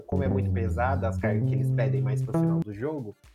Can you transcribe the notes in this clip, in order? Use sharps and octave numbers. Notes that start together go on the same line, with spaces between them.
F#2
F#2
G2
F#2
E2
F#2
A2
C3
E3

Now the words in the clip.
como é muito pesado as cargas que eles pedem mais pro final do jogo,